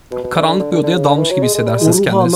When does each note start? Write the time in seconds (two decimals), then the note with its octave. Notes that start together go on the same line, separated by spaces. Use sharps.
0.11 B2
0.24 B2
0.36 D3
0.48 D3
0.59 D3
0.72 D3
0.83 D3
0.95 C#3
1.07 D3
1.18 E3
1.31 F#3
1.43 G#3
1.55 G#3
1.66 G3
1.78 G#3